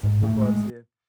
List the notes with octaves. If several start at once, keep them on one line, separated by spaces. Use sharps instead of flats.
G#2
A2
G#3